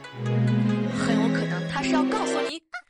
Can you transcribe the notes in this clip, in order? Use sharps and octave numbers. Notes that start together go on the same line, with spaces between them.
B2 G#3 A#3
G#3 C5
E3 G#3 C4 C#5 A#6 B6
G#6
C4 E4 F#4 G4 C#5
A#4 D5 E5 G5 A5 C6